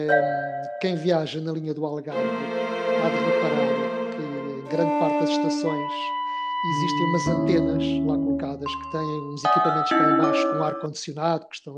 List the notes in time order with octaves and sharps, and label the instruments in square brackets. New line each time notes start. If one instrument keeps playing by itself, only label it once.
[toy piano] C#5 D5 F5
[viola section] F3 A3 A#3 C5
[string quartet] D4
[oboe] B5
[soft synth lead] D3
[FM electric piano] D#2 E4 [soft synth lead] C#4
[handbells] C6
D5 E5 F#5 G#5 D#6
E6 F6
C#4 D#4 E4 D#5 E6
C#5 D6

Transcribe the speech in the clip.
quem viaja na linha do Algarve há de reparar que em grande parte das estações existem umas antenas lá colocadas que têm uns equipamentos cá embaixo com ar-condicionado, que estão